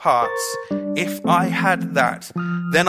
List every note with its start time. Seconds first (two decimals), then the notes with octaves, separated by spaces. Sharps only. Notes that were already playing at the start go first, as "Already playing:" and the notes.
0.22 A#4 C5 C#6 A6
0.71 G3 D4 D5
1.24 E3 F3 A3 C4
2.36 F3 D#6 F6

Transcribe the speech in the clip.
hearts, if I had that, then